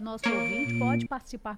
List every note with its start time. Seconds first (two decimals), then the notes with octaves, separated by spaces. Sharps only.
0.24 A#3 C#5 D7
0.65 A#2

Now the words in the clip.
nosso ouvinte pode participar